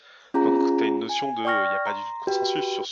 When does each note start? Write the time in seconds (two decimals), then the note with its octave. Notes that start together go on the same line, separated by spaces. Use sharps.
0.34 C#4 F4 G#4 A#5
1.09 G#5
1.45 D5 G5 C#6 F6 A#6
1.86 A#5 C6
2.27 F#4 G4 B4 G5